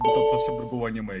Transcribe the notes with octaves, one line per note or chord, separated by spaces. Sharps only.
A4 D5 A5